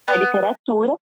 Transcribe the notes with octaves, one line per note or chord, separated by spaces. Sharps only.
B3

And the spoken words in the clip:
na literatura